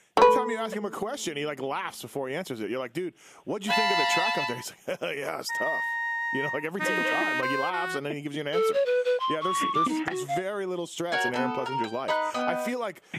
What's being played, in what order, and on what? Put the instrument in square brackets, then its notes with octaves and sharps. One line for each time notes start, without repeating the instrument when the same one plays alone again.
[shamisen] A3 B4
[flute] F5 [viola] A5 B5
[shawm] A#5
D#4
C5
F#4
[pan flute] A4
C#5
B4
B4
C6
C#6
D6
D#4
F#4
F5
[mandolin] F#4 A#4 C#5 G#5
B3 A4
A#4
G5
D#4 B4 F#6
B3 D#5 G5